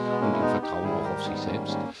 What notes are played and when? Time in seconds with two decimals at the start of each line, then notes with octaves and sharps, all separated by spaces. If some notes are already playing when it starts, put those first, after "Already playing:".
Already playing: B2 G#3
0.11 B3
0.21 A#3 C#4
0.32 E4
0.41 B3 D#4
0.62 D#4 G4
0.83 G#2 D#3 G3 E4 G#4
1.04 G4 A#4
1.25 B3 D#4
1.46 A#3 C#4
1.67 A#3 C#4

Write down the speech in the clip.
und im Vertrauen auch auf sich selbst.